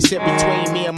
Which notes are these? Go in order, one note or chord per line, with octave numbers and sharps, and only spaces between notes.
D#3 F#3 G#3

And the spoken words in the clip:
sit between me and